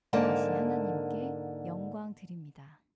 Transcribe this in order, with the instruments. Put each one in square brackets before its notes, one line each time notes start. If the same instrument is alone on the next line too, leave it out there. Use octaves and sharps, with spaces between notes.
[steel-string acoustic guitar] G#2 D3 A#3 A5